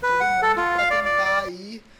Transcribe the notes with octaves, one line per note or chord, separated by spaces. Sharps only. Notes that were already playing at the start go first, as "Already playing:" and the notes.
B4
F#5
A4
F4
F5
D5
D5
D5